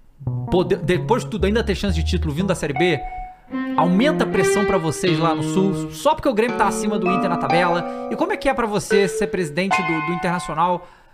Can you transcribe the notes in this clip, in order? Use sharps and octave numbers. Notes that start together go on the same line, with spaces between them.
B2
A#3
F3
C#3
C#2
D#2
E3
F#5
C4
F3
G4
D#3
F#3 A3 A4
D3 B3 F5 D6 D#6
B3 C#5 G5
A4
F#5 A5 C6 C7 D#7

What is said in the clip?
depois de tudo ainda ter chance de título vindo da Série B, aumenta a pressão pra vocês lá no Sul, só porque o Grêmio tá acima do Inter na tabela. E como é que é pra você ser presidente do, do Internacional